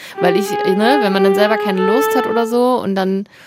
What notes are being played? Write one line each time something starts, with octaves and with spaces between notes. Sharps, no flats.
G4
G#4
G#4
G4
G#4
A4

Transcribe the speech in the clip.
Weil ich, ne, wenn man dann selber keine Lust hat oder so und dann